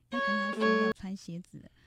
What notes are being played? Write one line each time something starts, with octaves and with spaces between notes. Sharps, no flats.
C#5
A3 C#5